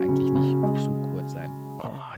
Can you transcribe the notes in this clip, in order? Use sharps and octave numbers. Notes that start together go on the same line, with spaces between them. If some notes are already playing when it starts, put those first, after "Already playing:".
Already playing: F#3 C#4
C#3
C#3
G#3